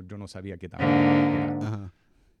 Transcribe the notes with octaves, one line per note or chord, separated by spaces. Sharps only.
G#2 D3 A#3